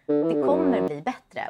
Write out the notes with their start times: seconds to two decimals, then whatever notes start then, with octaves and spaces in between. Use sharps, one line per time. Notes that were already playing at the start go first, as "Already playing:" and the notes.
0.09 D3
0.23 E3
0.33 D3
0.42 C3
0.48 G2
0.52 F#2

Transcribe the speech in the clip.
det kommer bli bättre.